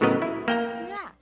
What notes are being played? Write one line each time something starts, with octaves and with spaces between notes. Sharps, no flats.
A2 C#3 F#3 B3 A#4 D#5
E4
A#3 G5 A#5